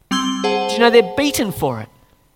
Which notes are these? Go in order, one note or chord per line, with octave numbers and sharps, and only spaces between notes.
G3 C4 C6 E6 G#6 G7
G#4 C5 F#5 A5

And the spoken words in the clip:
Do you know they're beaten for it,